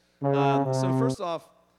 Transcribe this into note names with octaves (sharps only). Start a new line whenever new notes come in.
C#3
C3